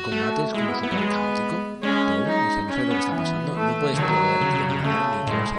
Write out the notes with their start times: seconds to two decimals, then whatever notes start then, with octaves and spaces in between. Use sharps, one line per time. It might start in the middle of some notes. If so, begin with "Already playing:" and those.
Already playing: F#4
0.12 A3
0.54 G#3 E4
0.68 B3
0.83 B3
0.92 F#3
0.97 G#3 B3
1.83 G#3 C#4
2.27 D#4
2.69 C#4
2.91 B3
3.12 E3 B3
3.55 A3
3.94 C#3
3.97 D#3 F#3
4.41 C#3
4.55 C#3
4.70 C#3
4.83 C#3 A3
5.26 A2 G#3